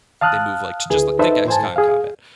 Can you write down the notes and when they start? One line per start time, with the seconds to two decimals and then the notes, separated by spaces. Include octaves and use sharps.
0.21 F5 A5 D#6 F6 F#6
0.90 D2 E4 G#4 B4
1.19 D#4 A4 B4 C5 D#5 E5
1.48 C5 G#5 A5
1.76 G#4 F5